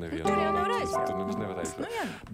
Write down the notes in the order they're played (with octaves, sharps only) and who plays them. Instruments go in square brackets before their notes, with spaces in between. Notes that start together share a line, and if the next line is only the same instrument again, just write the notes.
[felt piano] G#3 D5 B6 [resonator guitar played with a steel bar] G4
[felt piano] E5 F#5 C6